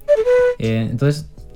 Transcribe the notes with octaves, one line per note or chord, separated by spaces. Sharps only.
D5
A4
B4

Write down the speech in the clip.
Eh, entonces,